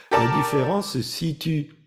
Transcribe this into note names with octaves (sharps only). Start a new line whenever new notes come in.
G4 A4 A#4 D5 A5 D6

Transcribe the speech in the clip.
La différence se situe